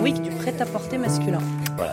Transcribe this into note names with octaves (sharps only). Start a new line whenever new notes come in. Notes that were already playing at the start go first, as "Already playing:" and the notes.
Already playing: E3
D3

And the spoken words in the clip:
Week du prêt-à-porter masculin. Voilà,